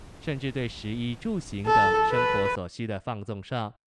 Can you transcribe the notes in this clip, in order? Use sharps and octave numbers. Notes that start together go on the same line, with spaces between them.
A4
B4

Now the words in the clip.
甚至对食衣住行等生活所需的放纵上，